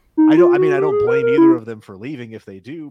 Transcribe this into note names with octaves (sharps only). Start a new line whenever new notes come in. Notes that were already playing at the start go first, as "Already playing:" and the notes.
D#4
F4
F#4
G4
G#4
A#4
A#4
E4